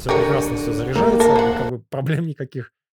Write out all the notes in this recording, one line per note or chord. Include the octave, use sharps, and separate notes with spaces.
D3 G4 A#4 C#5
G3 A#3 D#4
A#4 A5
C5 F#5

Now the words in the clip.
все прекрасно все заряжается, и как бы проблем никаких